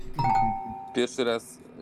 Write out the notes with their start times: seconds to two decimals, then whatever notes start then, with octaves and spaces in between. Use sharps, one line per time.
0.19 A#5
0.24 G5
0.30 A5
0.35 G5